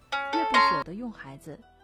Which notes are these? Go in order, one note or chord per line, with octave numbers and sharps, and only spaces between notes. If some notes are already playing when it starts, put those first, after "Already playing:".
C#4
A4
C#4 A#5 C6